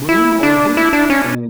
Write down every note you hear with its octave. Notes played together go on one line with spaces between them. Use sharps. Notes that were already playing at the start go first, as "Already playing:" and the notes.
E4
D4
E4
D4
C#4